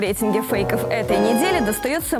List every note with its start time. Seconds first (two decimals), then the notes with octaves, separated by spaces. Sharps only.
0.19 C4 A4
0.49 F#2 B2
1.09 D2 F3 G#3 D#4 D#5 F5 G#5
1.42 C#2 G#4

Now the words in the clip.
рейтинге фейков этой недели достается